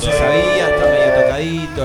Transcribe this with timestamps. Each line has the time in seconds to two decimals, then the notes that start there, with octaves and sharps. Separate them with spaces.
0.08 D3 D5
0.31 D2
0.52 D2
0.74 F2
0.98 C3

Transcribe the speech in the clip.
se sabía, está medio tocadito